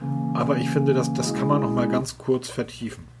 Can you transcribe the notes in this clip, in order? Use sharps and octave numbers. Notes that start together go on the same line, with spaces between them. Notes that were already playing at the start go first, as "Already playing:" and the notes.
Already playing: C#3 E3 A#3 C#4
B2 G#3 C#4 E4 G#4